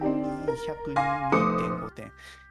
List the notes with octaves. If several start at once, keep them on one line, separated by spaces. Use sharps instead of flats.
C4 D4 D#4 G4
A#4
F5 G#5 C6 D6 A#6
F1 A3 C5 D6 D#6 C#7